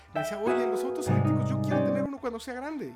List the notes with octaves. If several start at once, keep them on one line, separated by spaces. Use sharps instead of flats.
E5 G5
A#3 F#4 G#4 B4 E5
G#2 C3 G3 G#3
D#4
C4 C#4 G4 D5